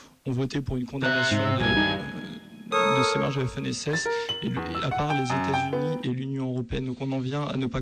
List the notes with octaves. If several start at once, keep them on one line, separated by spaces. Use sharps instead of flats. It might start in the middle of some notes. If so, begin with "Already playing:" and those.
C3 E5 F#6
G#2
E6
B1 E2 G2 B2 G#5
G2 D#4
A4 A#4 C#5 D#6
A6
A#4
F#7
E2
E6
F#5
G5
F#2
G5
B3